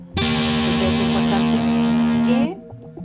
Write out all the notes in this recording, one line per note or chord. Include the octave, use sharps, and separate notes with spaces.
A#3 G4